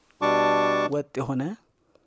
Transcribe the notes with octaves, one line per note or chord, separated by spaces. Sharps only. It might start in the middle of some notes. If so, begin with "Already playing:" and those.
B2 G3 D4 A5 C#6 D6